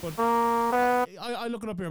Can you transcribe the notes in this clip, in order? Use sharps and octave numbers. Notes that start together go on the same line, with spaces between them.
A#3
B3